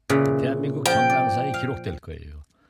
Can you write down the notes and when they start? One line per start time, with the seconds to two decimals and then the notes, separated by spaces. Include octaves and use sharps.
0.09 A#2 C#3 E3
0.86 F3 G5
1.10 D5
1.54 F5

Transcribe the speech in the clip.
어, 대한민국 정당사에 기록될 거예요.